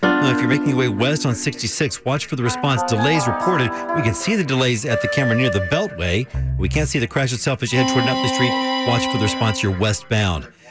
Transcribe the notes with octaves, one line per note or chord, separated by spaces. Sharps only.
B3 D4 F4
B3
F3
G#5
G3
D#4
E4
E4
D5
C2
C4 B5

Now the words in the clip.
Uh, if you're making your way west on 66, watch for the response. Delays reported. We can see the delays at the camera near the Beltway. We can't see the crash itself as you head toward Nutley Street. Watch for the response. You're westbound.